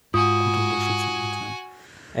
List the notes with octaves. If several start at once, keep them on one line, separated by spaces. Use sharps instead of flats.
G#2 F4 F#4 G#5 D#6